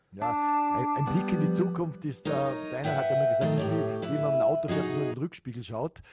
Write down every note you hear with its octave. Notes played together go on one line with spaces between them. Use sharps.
D4 A5
G3 B3
F3
D#4 A#4 C#5 D#5
B4 D5 E5 F#5 G5
D#3 A3 D#4
A2 G4 C#5
E4 B4 E5
D#4 F#4 G#4 D#5